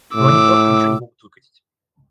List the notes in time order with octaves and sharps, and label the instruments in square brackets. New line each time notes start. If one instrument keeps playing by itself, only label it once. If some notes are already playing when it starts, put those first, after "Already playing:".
[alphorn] A2 [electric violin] D6 E6